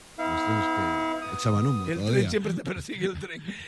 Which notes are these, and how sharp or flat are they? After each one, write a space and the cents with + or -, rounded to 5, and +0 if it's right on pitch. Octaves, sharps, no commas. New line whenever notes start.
B3 +20 E4 -40 F5 -30
B3 +0 D#6 +5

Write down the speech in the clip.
los trenes que echaban humo El todavía. tren siempre te persigue el tren.